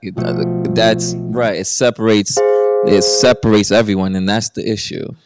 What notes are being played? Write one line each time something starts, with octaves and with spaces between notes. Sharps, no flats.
B1 B2 F3 A3
G#4 C5 F5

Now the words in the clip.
You're th- that's right. It separates. It separates everyone, and that's the issue.